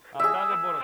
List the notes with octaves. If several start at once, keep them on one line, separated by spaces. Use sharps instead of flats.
G#4 E5